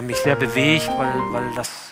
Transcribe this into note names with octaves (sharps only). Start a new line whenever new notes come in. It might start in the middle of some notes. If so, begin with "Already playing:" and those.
C5
A#2 A#4
A#3
D#5
A#3
C4 G5
G3 A#5
C6
D#3
A#5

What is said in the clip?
mich sehr bewegt, weil, weil das